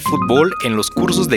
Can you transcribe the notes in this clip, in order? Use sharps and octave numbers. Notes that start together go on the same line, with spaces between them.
G#2 F#3 C4 C6
D#6
F6
D#6
F2 D#3 A#3 C#4 F4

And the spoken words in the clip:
fútbol en los cursos de